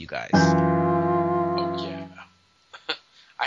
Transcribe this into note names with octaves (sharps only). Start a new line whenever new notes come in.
F#2 E3 F4 G6